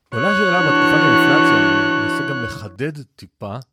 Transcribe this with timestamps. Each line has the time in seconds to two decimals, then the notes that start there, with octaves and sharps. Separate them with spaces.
0.16 C#5 F#6
0.58 E3 D4 F#4